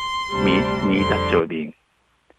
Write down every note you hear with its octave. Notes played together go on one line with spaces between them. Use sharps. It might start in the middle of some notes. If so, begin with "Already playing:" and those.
Already playing: C6
D2 C3 G3 D4
F2 D3 G3 C6